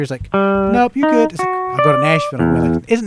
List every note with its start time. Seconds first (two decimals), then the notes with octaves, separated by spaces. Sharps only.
0.34 G3
1.03 D#4
1.39 F#4
1.79 D5
2.39 E2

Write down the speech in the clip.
it's like, nope, you good. It's like I go to Nashville and I win. Like, isn't